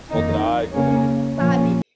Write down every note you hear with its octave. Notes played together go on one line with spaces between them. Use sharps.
F2 D#3 A#3 D#4
C#3 A#3 C#4
A#2 F3 C#4